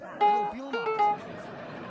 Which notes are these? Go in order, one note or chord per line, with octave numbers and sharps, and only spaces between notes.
G#4
A#4
A4
G#4